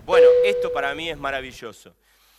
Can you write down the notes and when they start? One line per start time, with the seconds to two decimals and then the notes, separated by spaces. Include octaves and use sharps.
0.13 B4